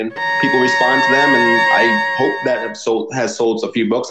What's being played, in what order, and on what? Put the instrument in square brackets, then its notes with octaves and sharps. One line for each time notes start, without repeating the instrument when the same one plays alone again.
[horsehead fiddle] C#5 A#5